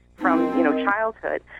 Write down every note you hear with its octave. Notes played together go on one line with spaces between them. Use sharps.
C4 D#4
A#4 D#5
D#4
A#4 D#5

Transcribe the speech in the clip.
from you know childhood.